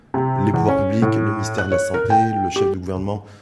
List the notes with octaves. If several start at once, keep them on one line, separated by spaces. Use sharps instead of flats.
C3
E2
C#4
A2
F#6
C#5
A#4
G5
G4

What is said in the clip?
les pouvoirs publics, le ministère de la Santé, le chef du gouvernement